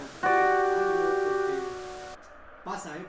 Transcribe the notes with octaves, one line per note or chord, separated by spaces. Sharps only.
F#4 G4 D5